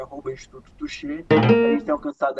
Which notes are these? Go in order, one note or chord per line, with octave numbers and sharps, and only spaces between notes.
D#3
A#2
B2
A#3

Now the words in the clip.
arroba Instituto Tuxê, a gente tem alcançado